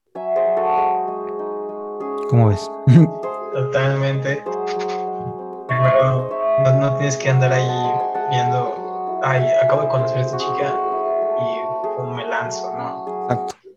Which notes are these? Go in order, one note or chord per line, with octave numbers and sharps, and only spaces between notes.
F#3 E5 G#5
G#4 C5
F#3
F#4 A4
G#3 G#4
G#3
D#4
G#3
C#4 G#4
A3
G#3
G#3
G#3 G#4 C5
G#3
G#3
G#3
F#3 G#4 C5
F#3
G#3
C4
D#4 C#5 E5
C5 D#5
G#3 C5 D#5
D#4 C#5 E5
G#3
C4
F#3
G#3 C5 D#5
F#5 A5
G#3 G#5 C6
G#5 C6
G#3 F#5 A5
G#3
F#3
E4
G#3 E5 G#5
E4 G#4 C5
C4 G#4 C5
C4 F#4
G#4
G#3 F#4
E4
A3
A3
A3 G#4
A3
F#3
C#4
F#3 G#4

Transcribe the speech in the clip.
¿Cómo ves? Totalmente. Primero, no, tienes que andar ahí viendo, ay, acabo de conocer a esta chica y me lanzo, ¿no? Exacto